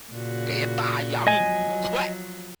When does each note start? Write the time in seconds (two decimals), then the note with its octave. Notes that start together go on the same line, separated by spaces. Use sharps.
0.12 A#2 C#3 F#4
1.27 F3 F#3 D#5 G#5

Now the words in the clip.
给大洋五块；